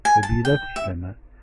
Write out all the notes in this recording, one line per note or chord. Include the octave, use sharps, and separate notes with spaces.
G#5
A5
G5
E5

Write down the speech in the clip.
ve bidat işleme,